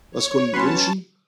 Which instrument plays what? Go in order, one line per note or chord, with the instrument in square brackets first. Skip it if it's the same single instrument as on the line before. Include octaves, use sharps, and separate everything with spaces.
[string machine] C#5
[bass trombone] F#3 [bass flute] C#4 [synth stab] B4 B5 C6 [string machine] A5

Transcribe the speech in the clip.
was Kunden wünschen.